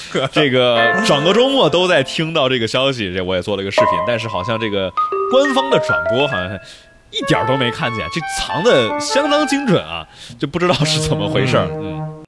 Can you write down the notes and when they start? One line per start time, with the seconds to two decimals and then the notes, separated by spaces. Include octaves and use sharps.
0.76 A3 C4 F5 A5
3.78 D#5 B5 C6
4.97 D#6
5.12 G4
5.31 D#6
5.45 A#6
5.57 A#5
5.71 D#5
5.89 F6
6.06 E5
6.20 E7
6.32 G#6
7.22 C#5
7.33 A4
7.82 C#6
8.21 G5
8.49 A5
8.68 C#6
8.89 D4
9.10 A4
9.24 G5
9.49 G#5
10.80 D#3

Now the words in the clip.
这个整个周末都在听到这个消息，这我也做了一个视频，但是好像这个官方的转播好像一点都没看见，这藏的相当精准啊，就不知道是怎么回事嗯。